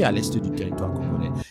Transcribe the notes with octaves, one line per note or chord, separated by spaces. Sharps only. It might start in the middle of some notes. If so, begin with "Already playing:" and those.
Already playing: G2 C3 A3
E2
E2
D3
D3
F#2
C3
D2
C3